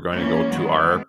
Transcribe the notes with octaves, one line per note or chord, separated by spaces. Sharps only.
G#2 E3 A#3 C#4
E2 D#3 F#3 G#3 B3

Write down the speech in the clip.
going to go to our